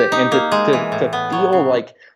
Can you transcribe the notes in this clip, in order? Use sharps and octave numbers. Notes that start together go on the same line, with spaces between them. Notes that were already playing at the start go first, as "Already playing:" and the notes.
Already playing: G4
D#4
A#3
G#3
E3
A2
B3
F#3
C#3